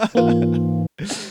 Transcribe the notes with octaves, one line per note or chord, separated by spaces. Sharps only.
G#2 E3 A#3 F4